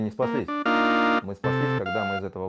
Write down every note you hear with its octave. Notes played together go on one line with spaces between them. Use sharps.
A#3
D4
A#3 D4 D#4 F4 F5
C3 A4
F5